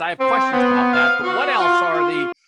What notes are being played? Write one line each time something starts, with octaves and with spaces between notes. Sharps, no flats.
C4
B3
F5
F#4
F4
F4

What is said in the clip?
I have questions about that, but what else are the